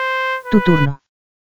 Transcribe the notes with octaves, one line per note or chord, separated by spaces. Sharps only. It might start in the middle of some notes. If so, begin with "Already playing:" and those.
Already playing: C5
B4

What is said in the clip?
Tu turno.